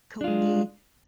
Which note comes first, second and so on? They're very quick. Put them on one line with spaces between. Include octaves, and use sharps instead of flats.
D4 F4 G#3